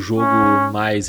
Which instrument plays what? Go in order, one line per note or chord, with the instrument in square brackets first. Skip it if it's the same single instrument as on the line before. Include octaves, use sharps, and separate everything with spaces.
[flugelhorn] C#4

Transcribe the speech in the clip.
jogo mais